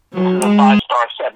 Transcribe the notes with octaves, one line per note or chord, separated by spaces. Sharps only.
F#3
G#3